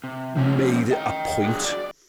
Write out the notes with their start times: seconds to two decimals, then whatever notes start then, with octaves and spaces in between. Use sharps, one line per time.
0.04 C3
0.36 A2 F3 C4 C#4
0.91 D#5 G5
1.44 D4 F#4 G#4
1.64 D5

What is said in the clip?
made it a point